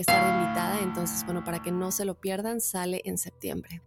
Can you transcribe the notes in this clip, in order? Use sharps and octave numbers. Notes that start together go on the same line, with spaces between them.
D2 A2 F5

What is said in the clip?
estar de invitada. Entonces, bueno, para que no se lo pierdan, sale en septiembre.